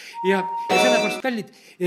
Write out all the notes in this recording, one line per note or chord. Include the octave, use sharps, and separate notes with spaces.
A#5
F#3 G#3 B3 D#4 F#4 D6 E6